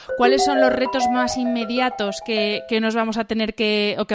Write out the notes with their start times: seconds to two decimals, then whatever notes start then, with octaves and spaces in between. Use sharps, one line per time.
0.09 C5
0.24 G4
0.39 F#5
0.55 D#5
0.70 B4
0.85 B5
1.00 F#5
1.15 D#5
1.30 G5
1.45 E5
1.61 B4
1.77 B4
1.91 G5
2.07 E5
2.22 G#5
2.37 E5
2.53 C5